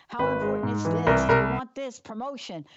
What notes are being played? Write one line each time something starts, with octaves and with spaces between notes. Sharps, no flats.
G#1 B4
G#3
G#2
E3
C2 A#4
C2 A#4